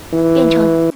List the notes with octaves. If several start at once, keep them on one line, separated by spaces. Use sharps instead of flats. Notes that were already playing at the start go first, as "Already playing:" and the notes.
E3